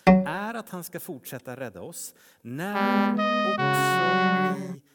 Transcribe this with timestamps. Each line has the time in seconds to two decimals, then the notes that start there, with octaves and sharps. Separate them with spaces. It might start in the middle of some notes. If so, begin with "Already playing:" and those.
0.07 F#3
2.74 G3 G#3 B3
3.18 D#5
3.58 C#3 F#4
3.88 F#3 G3